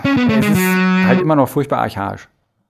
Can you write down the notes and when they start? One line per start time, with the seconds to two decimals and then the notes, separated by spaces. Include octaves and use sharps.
0.05 C#4
0.17 B3
0.29 A3
0.42 G#3
0.55 F#3